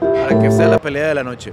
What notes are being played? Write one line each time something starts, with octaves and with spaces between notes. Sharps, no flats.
E4 G4
A2 A4
E4 A#4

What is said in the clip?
para que sea la pelea de la noche.